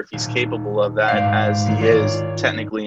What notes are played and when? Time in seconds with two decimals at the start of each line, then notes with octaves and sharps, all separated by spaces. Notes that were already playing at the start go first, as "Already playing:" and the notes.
0.13 D#1
1.08 G#2 D5 F5 G6
1.66 A1 D#3 C7
1.81 G#2 F4 C#5 D5